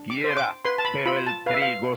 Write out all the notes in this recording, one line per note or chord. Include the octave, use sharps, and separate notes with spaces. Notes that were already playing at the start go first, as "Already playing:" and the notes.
Already playing: D4
D6
C5
C6
D6
B4 C6
A5
B5
F4 B5
A5
B4 F5
E5
F5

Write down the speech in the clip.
quiera, pero el trigo